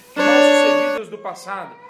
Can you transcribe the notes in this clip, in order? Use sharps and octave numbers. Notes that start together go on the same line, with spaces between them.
D4 C#5